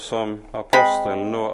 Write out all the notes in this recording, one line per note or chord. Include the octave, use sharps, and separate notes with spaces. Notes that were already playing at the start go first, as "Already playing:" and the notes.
G#3 C4 B5